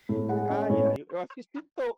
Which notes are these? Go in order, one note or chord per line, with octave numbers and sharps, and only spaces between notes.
A2
G#3 F#5
C#4 D#5
A2 C#5